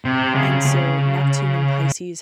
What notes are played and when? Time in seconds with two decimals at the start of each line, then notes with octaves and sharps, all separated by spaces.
0.05 C3
0.35 C#3
0.65 C#3